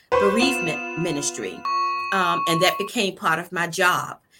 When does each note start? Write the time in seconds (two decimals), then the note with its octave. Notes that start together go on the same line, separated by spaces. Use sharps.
0.12 B4 C5 C#6
0.40 B3 F4 E7
1.65 C#6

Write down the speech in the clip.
bereavement ministry, um, and that became part of my job.